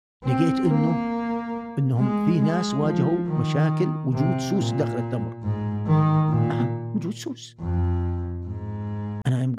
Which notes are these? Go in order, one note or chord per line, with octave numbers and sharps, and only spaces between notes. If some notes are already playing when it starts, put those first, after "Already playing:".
C4
A#3
G#3
G#3
F3
D#3
C3
A#2
G#2
D#3
A#2
F2
G#2